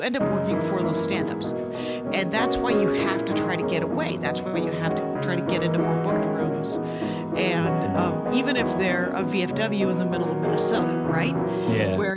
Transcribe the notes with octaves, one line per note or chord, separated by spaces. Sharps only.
F#2 C#3 G#3 D#4
G#2 E3 A#3 E4
F#2 E3 A#3 E4
G#2 E3 B3 E4 G#4
B2 A#3 D#4
B2 A#3 D#4
D#3 G#3 C#4
B2 A#3 C#4 F#4
B2 G#3 C#4 G#4
A#2 A#3 E4
G#2 D#3 G#3
F#2 D#3 A#3 C#4 G#4
F#2 E3 B3 F#4
B2 F#3 B3 D#4
F#2 E3 B3 D#4 G#4
D#3 G#3 C#4 F#4
C#3 G#3 D#4
G#2 E3 A#3 D#4
E3 G#3 D#4 F#4
D#3 G#3 C#4 E4
A#2 A#3 C#4 F#4
E3 B3 D#4 G#4
G#2 E3 B3 F#4
E3 B3 E4 G#4
B2 F#3 C#4 F#4
D#3 G#3 B3
D#3 G#3 B3 D#4
E2 D#3 F#3 B3 E4
B2 A#3 C#4
G#2 F#3 B3
C#3 G#3 C#4
B2 F#3 B3 D#4
A#2 F#3 A#3
D#3 F#3 A#3 D#4 G#4
E3 B3 E4
E2 C#3 E3
A#2 F#3 A#3 E4
F#2 E3 A#3 C#4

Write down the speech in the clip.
end up working for those stand-ups, and that's why you have to try to get away. That's why you have to try to get into more booked rooms, and mm-hmm. um, even if they're a VFW in the middle of Minnesota, right? Yeah, where